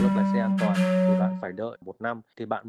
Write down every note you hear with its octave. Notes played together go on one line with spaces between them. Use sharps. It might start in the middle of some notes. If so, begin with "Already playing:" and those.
Already playing: G3
F#3
F#3